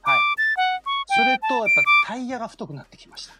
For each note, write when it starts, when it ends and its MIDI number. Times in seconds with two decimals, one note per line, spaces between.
0.06 0.33 86
0.38 0.56 93
0.57 0.76 78
0.86 1.02 85
1.10 1.35 79
1.42 1.59 81
1.66 1.84 98
1.86 2.01 86